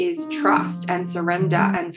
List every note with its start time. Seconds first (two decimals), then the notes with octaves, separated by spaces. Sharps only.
0.17 D#4
0.38 D4
0.57 F3
1.30 F3
1.39 D#3
1.56 G3